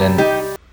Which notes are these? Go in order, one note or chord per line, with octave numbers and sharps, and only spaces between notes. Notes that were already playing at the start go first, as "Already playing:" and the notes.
Already playing: C3 G3
D#4 G4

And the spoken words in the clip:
And